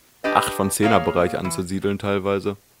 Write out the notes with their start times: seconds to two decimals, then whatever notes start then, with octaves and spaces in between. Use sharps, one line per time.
0.24 D4 G4 B4 D#5
0.83 A#3 G#4 C#5 F5
1.45 E3